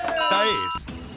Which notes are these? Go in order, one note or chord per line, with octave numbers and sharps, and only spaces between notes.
B5 E6 G6 F7